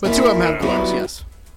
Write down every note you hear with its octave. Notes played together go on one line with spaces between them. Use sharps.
A#3 C#4 E4 F4 A#4 D5
F#3 G3 B3 D#4 E4 F#4